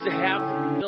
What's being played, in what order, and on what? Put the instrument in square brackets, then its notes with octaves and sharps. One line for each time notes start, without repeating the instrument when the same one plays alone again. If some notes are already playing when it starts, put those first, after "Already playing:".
Already playing: [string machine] C#3 C#4 [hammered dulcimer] E3 A3
[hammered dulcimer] A2
[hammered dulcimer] A2 [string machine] D3 D4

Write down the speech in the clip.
to have the